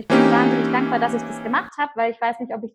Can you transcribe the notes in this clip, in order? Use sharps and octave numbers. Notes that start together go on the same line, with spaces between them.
E3 A#3 C4 C#4 D#4 G4